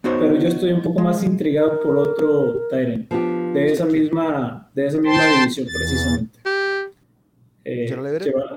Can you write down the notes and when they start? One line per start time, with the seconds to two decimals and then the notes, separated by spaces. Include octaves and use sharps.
0.04 B3 D#4 F#4 C5 C#5
0.98 G#3
1.56 A#4
3.11 F3 B3 D4 G4
5.05 C5 G5 A5 C6
5.67 E2 A6
6.46 G4